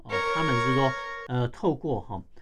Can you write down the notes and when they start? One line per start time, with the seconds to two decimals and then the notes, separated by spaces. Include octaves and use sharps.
0.11 A#4 C#5